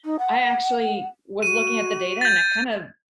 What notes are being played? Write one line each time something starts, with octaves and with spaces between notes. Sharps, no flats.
D#4
F#5
F#4 D#7
G6 A6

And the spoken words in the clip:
I actually was looking at the data, and I kind of